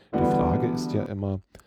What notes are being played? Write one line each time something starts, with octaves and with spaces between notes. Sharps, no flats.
D3 E3 G3 B3 D4 F#4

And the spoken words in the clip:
Die Frage ist ja immer,